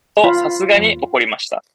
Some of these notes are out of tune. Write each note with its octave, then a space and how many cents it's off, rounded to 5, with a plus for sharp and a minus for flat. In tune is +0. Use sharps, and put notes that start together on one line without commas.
F4 +0 B5 +0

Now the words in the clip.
と、さすがに怒りました。